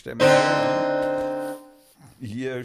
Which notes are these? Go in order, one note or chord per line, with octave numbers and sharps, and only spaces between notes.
D3 C4 D#4